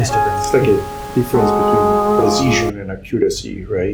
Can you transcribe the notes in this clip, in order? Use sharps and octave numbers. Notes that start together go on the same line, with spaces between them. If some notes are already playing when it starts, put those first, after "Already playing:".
C#4 G#4 G#5
G#3 C4 F#4 A4
F3 D6